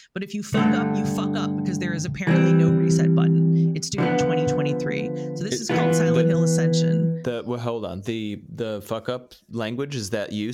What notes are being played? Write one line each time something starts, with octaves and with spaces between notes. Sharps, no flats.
G2 D3 A3
E3 G3 C4
D3 F3 B3
E3 B3 F4